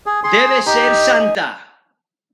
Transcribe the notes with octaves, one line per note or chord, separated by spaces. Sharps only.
G#4
G#4 C6
D#4 G4
G#5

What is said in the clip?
debe ser santa.